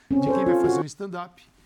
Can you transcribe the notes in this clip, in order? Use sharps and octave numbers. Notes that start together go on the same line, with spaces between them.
C4 C#4
A4 C5 C#5
F4
F#4